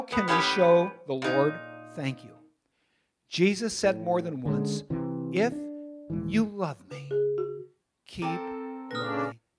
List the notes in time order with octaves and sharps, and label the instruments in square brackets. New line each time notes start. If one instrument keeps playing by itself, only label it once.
[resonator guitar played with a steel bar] B3
A2 B3 C#4 E4 G4 B4
A#2 D#4
[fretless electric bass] A2
D3 G#3 C#4
C3 E3
D4
D#1 G#2 E3
[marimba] C#3
G#4
F#4
[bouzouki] C4 A4 A#4 [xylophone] G5 D6 [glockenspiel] A#5
[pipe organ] C#3 D4 [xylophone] B4 D#6 [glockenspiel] F6 A#6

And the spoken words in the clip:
can we show the Lord thank you? Jesus said more than once, If you love me, keep my